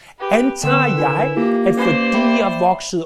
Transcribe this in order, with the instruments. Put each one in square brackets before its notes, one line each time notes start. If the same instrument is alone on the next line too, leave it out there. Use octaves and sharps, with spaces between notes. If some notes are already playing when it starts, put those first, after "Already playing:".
[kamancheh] G4 B4
[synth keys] D3 B4 [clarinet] B3 [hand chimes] G5 C6 [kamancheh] E6
[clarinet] E4 [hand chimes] A#4 G#5
[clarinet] A#3 [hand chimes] E4 F4 A#4 [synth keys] G4
[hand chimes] C#4 B4 [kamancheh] C5 D5
[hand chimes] E5 G5 B5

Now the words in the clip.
Antager jeg, at fordi jeg voksede